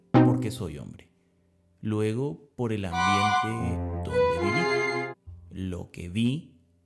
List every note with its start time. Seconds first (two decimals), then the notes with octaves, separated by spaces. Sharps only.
0.14 B2 C4 D#4
2.93 F#5 B5 C6 D6
3.60 F2
4.10 B4
4.40 C3 F4 G#4 C7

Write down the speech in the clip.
porque soy hombre. Luego, por el ambiente donde viví. Lo que vi,